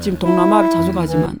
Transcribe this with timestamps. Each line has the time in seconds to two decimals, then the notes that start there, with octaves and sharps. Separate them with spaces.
0.24 E4
1.06 E3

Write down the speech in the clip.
지금 동남아를 자주 음. 가지만.